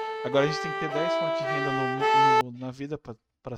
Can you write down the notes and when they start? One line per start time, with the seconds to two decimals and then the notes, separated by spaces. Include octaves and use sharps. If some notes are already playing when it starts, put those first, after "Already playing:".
Already playing: A4
0.36 G4
0.91 E4
1.45 G4
1.99 A4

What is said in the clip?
Agora a gente tem que ter 10 fontes de renda no, no na vida para